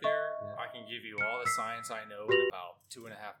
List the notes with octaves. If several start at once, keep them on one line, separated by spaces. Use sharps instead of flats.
D#5 E5 C#6
F6 C#7
E6 B6 C7
F#4 G4 B4 A#6 F7 F#7